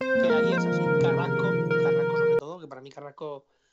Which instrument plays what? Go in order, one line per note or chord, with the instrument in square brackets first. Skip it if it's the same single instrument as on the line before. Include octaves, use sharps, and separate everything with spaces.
[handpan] C4 [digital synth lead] C5
[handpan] A#3
[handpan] G#3 [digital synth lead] A#4
[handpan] F3
[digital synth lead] C5
[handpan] F3 [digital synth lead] A#4
[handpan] D#3
C#3
C3
C3
D#3
F3
D#3
[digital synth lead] A#4